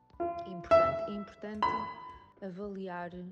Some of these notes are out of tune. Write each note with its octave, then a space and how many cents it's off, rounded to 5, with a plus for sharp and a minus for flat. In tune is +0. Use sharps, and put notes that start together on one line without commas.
F4 -30
E5 +5
B5 +25